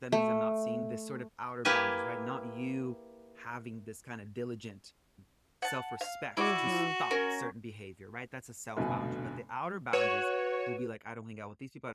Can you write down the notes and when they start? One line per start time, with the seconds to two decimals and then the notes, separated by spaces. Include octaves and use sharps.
0.12 A3
1.65 A#3 E4 G4 B4 G#5
5.62 F#5 A5
6.01 F5
6.37 E4 F#4 D5 D6
7.11 C#4 A#4
8.77 F1 D2 G2 B2 G#5
9.93 F#4 B4 C#5